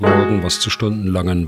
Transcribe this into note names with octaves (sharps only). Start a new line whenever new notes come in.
G#3 F#4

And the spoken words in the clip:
worden, was zu stundenlangen